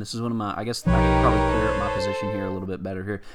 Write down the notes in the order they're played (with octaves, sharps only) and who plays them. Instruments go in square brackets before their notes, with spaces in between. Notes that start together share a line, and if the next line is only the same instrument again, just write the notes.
[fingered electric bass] B1 F3 [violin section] D#4 G4 A#4 [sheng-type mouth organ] B4 C#5
[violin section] A4 C5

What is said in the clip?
This is one of my, I guess I could probably clear up my position here a little bit better here.